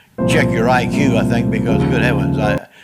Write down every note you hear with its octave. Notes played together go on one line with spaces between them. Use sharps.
C2 A#2 F3 C5
C2 A#2 F3
D#2 C#3 F3 G#3
C5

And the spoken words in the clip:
check your IQ, I think, because good heavens, I,